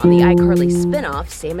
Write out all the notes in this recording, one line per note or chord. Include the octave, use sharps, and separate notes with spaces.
F3